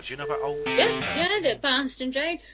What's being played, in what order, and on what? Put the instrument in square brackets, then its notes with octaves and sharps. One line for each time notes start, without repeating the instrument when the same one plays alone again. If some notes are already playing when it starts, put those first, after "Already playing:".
[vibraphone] A4
[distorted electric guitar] C3
F2 G3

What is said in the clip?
Do you know about Old Yeah, Stinker? yeah, yeah, the Barmston Drain.